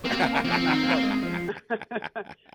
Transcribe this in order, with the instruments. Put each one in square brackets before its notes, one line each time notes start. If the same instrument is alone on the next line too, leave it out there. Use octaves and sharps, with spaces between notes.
[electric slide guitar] A#3 [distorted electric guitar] C4
[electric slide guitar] A#3
[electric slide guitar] F3 [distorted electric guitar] C4
[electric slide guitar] D#3
A#3
G#3
F3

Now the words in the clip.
but in the book, I'm not subtle.